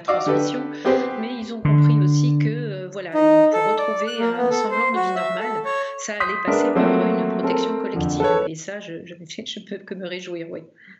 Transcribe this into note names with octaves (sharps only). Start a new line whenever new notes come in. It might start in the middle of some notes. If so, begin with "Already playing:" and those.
F#4 D5 D#5 F5 D6 E6
D3 G4 A4 B4
B3 C4 G4 G#4 B4 C5
D3
D#4
A4
D5
F#6
A#3
B3
A4
C5
F#4
E5
A4
C#5
C6 D#6 G6 B6
G#3 B3 D4 A#4 E5
F3 F#3 A3 A#3 C4
C4 A4 A#4 C5
F2 D3 F3
A4 B4 C#5